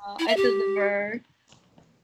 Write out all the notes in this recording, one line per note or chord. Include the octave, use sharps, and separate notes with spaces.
E4
E5
G4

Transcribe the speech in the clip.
I deliver